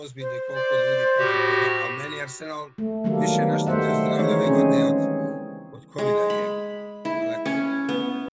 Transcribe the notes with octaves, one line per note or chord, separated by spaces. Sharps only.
C5
D5
A2 F#4 G4
A3
D#3 F#3 G3 A#3 A4
D#3 B3
G3 A3 C5 E5 F#5
E3 G#3 D#4 C#5
C#3 C4 C#4 G#4
G#3
B5
E4
C#4
B3